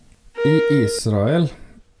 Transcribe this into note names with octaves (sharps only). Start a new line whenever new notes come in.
A#4